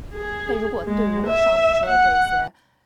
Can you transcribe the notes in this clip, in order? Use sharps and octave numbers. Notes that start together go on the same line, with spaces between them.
G#4
G#3
E5
F#5